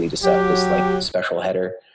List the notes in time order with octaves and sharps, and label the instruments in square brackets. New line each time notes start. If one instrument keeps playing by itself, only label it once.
[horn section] F#3 G4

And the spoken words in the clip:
need to set this like special header